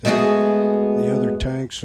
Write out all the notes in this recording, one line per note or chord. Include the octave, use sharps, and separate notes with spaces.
G#3 A3 B3 C#4 F#4 G#4